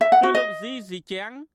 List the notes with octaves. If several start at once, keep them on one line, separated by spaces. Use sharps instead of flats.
E5
F#5
F#4
D#5